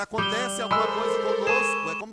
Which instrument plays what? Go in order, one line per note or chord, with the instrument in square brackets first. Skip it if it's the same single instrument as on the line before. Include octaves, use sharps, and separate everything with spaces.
[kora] G3 G5 [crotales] D6 D#6 G7
[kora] G#3 [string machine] A4 A#4 C5 [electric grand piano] B5 E6
[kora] G#4 [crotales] C#6 D#7 E7